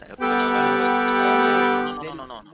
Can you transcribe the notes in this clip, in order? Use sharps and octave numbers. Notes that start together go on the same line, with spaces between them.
G3 B3 G4 A4 F#5